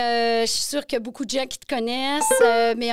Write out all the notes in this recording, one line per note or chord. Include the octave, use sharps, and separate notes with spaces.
A5
C5
A#4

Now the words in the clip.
euh, je suis sûre qu'il y a beaucoup de gens qui te connaissent, euh, mais